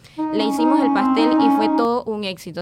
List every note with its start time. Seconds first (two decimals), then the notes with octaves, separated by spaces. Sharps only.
0.18 D#4
0.38 C#4
0.58 D#4
0.78 C#4
0.97 C4
1.18 D#4
1.38 C#4
1.58 D#4